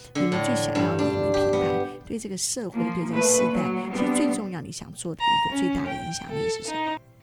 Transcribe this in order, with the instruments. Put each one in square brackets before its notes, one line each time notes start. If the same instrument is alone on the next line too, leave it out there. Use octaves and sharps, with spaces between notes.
[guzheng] D3
A2
G2
D4
G4
B3
[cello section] F3 A#3
A#2 A3 B4
F#3
G3 B3 C4 D4
[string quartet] A#5
C#4
G5
A4
D#4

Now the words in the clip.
你们最想要你们品牌对这个社会、对这个世代，其实最重要，你想做的一个最大的影响力是什么？